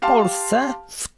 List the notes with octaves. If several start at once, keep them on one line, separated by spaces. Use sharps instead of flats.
G4 F5 A5 C6